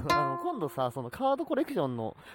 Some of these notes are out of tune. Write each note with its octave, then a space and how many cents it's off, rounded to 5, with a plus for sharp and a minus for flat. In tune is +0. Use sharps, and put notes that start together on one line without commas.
F4 -15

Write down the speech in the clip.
あの、今度さ、そのカードコレクションの、